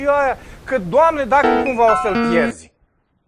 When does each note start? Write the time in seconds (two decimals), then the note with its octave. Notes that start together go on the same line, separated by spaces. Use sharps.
1.43 B3 E4 A4 A#4 F#5 G5
1.66 D#7
1.88 F#5 C6 E6 F#6
2.15 A#3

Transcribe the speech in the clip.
aia, că, Doamne, dacă cumva o să-l pierzi.